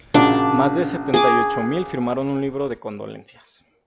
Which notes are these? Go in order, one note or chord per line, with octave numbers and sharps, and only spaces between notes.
A#1 C#3 D4 F#4
G#4 D6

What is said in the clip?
Más de 78.000 firmaron un libro de condolencias.